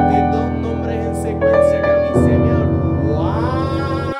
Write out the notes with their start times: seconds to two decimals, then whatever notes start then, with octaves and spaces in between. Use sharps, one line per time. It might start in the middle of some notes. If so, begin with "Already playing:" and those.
Already playing: E1 E2 D3 D5 F#5 G5
0.12 F#5
1.41 C#5
1.53 D5
1.83 D5
2.14 F#1 E2 B2